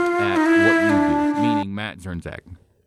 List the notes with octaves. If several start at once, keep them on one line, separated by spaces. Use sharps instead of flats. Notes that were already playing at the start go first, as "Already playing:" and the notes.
Already playing: F4
D#4
E4
D4
D4